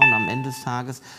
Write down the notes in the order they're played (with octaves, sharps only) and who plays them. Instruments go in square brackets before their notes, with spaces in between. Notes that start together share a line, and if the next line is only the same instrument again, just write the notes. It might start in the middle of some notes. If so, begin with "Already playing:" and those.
[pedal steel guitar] A5